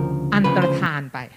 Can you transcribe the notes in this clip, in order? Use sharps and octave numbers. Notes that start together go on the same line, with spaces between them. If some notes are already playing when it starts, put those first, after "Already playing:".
Already playing: D2 C#3 F3 A#4
D2 C#3 F3 B4
C5